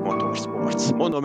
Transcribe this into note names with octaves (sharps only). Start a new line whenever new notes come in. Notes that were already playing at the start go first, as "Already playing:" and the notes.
Already playing: A2 E3 G3 A#3 D4
A2 C#6
E3 G3 A#3 D4